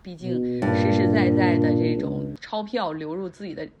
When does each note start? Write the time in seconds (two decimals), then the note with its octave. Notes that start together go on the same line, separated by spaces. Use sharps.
0.23 B2
0.62 G2 A#2
1.95 C#2